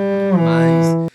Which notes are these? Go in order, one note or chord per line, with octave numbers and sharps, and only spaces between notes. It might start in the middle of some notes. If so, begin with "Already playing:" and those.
Already playing: G3
E3